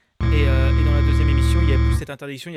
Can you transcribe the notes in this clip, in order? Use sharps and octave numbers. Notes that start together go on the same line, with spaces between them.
C#2 A2